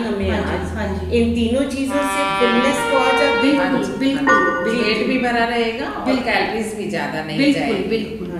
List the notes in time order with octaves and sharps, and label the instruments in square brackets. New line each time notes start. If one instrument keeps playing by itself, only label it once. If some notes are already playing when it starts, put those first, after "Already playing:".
[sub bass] E2
[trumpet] G3
A#4
[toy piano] E4 F#4 C5 D6